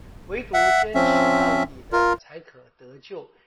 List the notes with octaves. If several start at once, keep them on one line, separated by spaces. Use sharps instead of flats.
E5 F#5
F3 C4 C#4 E5
F4 A#4